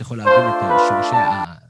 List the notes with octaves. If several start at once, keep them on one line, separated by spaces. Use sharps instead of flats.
A3 D4 F4 C5
B4
G3 D4 A5